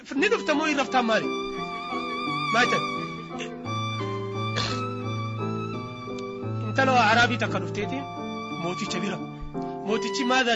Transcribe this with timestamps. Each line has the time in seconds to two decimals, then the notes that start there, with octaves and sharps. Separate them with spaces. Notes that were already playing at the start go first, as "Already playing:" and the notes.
0.18 G3 B5
0.53 D4 F4
0.87 G3 D6
1.22 C4 E4 G4 D6
1.57 F3 D6
1.91 B3 E4 G4
2.26 D3
2.61 G3 B3 D4 G4
2.95 E3
3.30 B3 F4
3.65 A2 D6
4.00 G3 D4 G4 C6
4.34 A2 D6
4.69 G3 B3 E6
5.03 A2 D6
5.38 E3 A3 E4 G4 E6
5.73 B2 D6
6.07 G3 B3
6.42 A2 E6
6.77 E3 A3
7.12 A2
7.46 E3 G3 D4
7.81 F3 D6
8.16 A3 D4
8.51 D3
8.85 A3 D4 F4
9.20 D3
9.54 F3 C4 G4
9.89 G3 B5